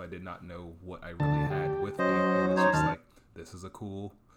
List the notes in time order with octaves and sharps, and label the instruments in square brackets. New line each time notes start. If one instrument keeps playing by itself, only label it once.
[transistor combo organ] D2 D3 A5
G4
[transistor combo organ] F#3 C#4 [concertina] C5 D#5
[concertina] D#4 C5 C#5
[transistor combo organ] D#2 D#3 F6 [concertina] A5